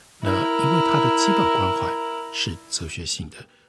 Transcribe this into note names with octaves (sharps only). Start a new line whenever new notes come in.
E4 A#4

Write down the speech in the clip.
那因为他的基本关怀是哲学性的，